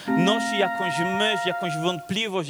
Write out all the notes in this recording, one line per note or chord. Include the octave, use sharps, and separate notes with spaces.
A3 C4 G4 F5 A#5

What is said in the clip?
nosi jakąś myśl, jakąś wątpliwość,